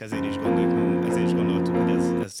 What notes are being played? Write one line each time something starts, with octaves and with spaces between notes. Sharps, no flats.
F#1
F2 F3 A#3
F#1
F2 F3 A#3
F#1
F2 F3 A#3